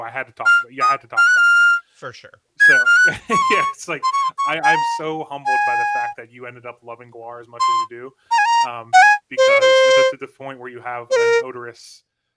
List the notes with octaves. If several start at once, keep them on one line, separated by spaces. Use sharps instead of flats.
F6
D#6
F6
F#6
F6
G#6
F#6
F6
F#6
C#6
C6
C#6
C6
C#6
C6
C#6
G#5
A#5
G#5
C6
A#5
G#5
A#5
F#5
G#5
C5
C#5
C5
C5
A#4